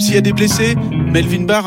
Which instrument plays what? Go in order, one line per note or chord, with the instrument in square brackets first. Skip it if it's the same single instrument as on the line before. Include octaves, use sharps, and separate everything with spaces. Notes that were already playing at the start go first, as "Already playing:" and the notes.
Already playing: [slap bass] G#3
C3
E1
E2 C#3
E1 A3
D#3
E2 C#3
E3
A#1 F3